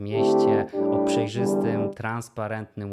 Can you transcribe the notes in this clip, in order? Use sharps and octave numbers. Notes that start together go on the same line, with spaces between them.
D3 A3 C4 E4 G4
A2 G3 D4 G4
E2 D3 G3